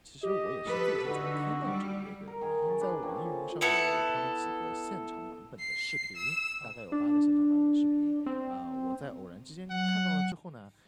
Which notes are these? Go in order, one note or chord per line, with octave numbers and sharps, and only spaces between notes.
G4 D#5
F3 A4 B4
D3 D#4 F#4 E6
G3
A#4
D#3 G#4 A#4
C#4 A5
D4 B4 A5
F3 A#3 C4 C#4
A4 A5
B3 E4 A4
C7
E6
D4
C4
F#3 F#5